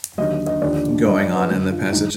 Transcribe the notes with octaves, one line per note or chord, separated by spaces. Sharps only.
D#2 D3 F#3 D#5
D#5
D#5
D#2 D3 F3 D5
F#2 F3 D#5
D5
B4
F#2 D3 F#3
F4
D#3 F#3 D#4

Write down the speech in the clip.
going on in the passage.